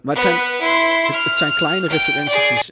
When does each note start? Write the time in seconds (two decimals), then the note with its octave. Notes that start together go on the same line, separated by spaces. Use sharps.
0.14 B3 B4
0.61 E4 C6
1.13 F6
1.89 G5
2.28 G#4 D5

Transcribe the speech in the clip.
Maar het zijn, het, het zijn kleine referentietjes.